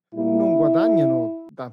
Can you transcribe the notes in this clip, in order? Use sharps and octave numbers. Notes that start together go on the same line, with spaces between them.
A#2 G3 A#3 E4